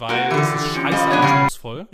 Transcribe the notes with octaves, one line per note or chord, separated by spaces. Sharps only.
A#3 F4 F#4 A#4 F#5
D3 E3 G4 C#7
C#4 F4 G4
F3 F4 D#5 G#5 B5
B3 D4 C#5
C#3 G3 C#4 F#5 B5 C7